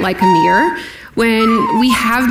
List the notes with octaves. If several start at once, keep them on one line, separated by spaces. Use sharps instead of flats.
A#5
E6
D6
C6
A#5
A5
C6
D6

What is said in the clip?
like a mirror when we have